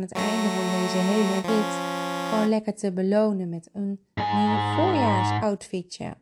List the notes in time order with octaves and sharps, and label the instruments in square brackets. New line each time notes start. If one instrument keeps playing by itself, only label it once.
[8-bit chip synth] F#3 A3 A#6
F3 C#4
[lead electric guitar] G#2 G#5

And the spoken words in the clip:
het einde van deze hele rit gewoon lekker te belonen met een nieuw voorjaarsoutfitje